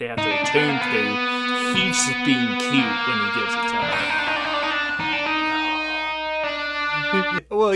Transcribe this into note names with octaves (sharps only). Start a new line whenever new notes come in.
D#4
D4
D4
B3
A#3
B3
B3
A#3
D4
D#4
D4
D#4
D4
D#4
D4
D#4
D4
D#4
D4
D#4
D4
D#4
D4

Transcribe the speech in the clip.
they have to attune to. He's just being cute when he gives it to her. Oh no. well,